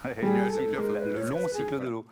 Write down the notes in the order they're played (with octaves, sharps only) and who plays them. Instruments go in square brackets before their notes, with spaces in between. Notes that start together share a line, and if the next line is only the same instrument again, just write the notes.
[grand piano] G3 [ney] G#4
[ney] A4
B4
[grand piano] G#3 [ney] A#4
[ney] B4
C#5
B4
G#4